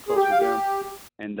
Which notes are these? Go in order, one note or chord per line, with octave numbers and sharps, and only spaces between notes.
G#4
G4
G5
F5
G4